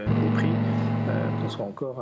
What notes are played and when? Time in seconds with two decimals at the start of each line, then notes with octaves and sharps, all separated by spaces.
0.06 A2 D#3 G#3 A#3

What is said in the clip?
des prix, qu'on soit encore